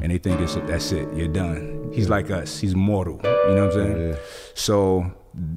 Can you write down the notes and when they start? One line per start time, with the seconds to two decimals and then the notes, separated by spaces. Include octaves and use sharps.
0.29 D2 D3 D#3 D#4 C#5
3.24 B4 D5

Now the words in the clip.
and they think it's that's it you're done he's like us he's mortal you know what i'm saying Yeah. so